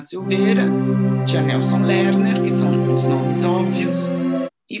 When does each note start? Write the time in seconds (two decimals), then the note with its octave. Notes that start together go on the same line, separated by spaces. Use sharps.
0.17 C3 G3 C4 G4
1.05 G4
1.49 F4
3.71 F3 C4 C#5
4.15 E5